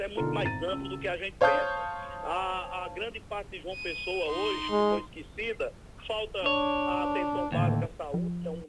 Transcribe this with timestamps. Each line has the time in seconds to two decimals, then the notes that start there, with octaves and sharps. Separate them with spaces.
0.17 B2 D3 D#4 F4 A4 A#4
0.44 G#1 A#5 A6 D#7
0.68 C#2 E6
1.41 C5 C#5 F5 A5 D#6 G6
3.74 D#7
4.28 D#4 C6
4.71 G#3
6.46 D4 C#5
7.52 D#2 A2 D3
8.14 F3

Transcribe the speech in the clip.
é muito mais amplo do que a gente pensa. A, a grande parte de João Pessoa hoje, que foi esquecida, falta a atenção básica à saúde, que é um